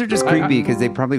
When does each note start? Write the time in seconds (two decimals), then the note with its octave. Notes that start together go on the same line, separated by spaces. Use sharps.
0.12 C4 G4
0.39 D3
0.66 G3 F4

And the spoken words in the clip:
are just creepy because they probably